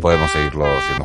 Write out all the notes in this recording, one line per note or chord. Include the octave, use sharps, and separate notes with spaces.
G4
G4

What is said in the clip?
podemos seguirlo siendo.